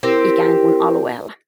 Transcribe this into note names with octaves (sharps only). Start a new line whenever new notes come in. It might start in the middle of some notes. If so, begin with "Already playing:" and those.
C4 E4 G4 A#4 C5